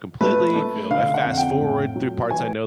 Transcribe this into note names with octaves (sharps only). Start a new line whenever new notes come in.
A3 B4
A3
D3 F5
F#5
F2
G5
A2
F#3
E3 G#5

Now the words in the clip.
completely. I I fast forward through parts I know